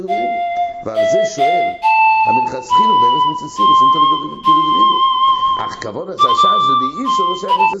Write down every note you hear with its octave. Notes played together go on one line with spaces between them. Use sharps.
F5
E5
F5
A5
B5
C6
C6
D6
C6
D6
C6
B5
A5